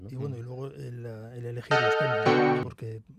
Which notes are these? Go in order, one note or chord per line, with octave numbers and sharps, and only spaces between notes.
A4 D#5 F#5 F6 G6
B2 D3 F#4 G5 C#7